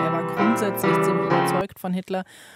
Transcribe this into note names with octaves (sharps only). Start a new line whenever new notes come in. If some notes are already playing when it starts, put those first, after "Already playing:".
Already playing: C3 E3 G3
A#2 G3 C4 E4
E2 C#3 E3 G3
C#3 F3 A3 C4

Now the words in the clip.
Er war grundsätzlich ziemlich überzeugt von Hitler